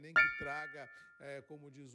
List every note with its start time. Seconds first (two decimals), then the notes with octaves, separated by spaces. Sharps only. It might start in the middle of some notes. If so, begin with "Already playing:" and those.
0.16 F6 A6 C#7 D7